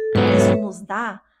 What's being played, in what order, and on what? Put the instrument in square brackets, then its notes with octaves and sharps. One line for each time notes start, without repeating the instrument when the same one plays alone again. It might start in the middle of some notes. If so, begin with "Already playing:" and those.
Already playing: [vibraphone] A4
[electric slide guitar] G#2 F#3 B3 [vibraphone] B4
[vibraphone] C#5
E5